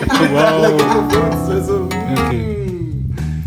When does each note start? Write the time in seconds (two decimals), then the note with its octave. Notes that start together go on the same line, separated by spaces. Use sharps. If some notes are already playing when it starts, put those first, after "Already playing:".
0.16 G3
0.79 D4 F#4 D#5 G#5
1.13 C3 E3 E4 F#4
1.91 F#3
2.16 A#3 G#4 A#4